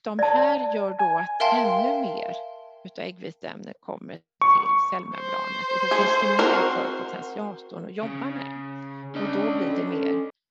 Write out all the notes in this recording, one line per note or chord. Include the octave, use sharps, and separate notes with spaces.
D5 A5
G#5
A#4 E5 F5 G5 A5 C6
C#6
C5
A3 G#4
C4 F#4 A#4
C#3
C#4 D4 D#5
A4